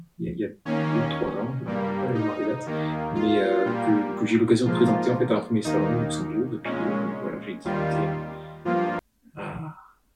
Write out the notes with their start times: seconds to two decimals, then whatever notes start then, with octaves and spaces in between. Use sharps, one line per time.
0.65 D#2 D#3 A#3 C#4
1.65 G2 G3 A#3
2.15 D#4
2.66 D#2 D#3 A#3
3.15 F4
3.66 A#2 G3 A#3
4.65 G#2 F3 A#3 F4
5.65 D#2 D#3 A#3 D#4
6.65 A#2 G#3 C#4
7.65 D#2 D#3 G3 F4
8.65 G2 F3 A#3 F4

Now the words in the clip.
il, y a, il y a deux ou trois ans, je n'ai pas la mémoire des dates, mais euh, que, que j'ai eu l'occasion de présenter en fait à un premier salon au Luxembourg. Et puis euh, voilà, j'ai été invité à, à,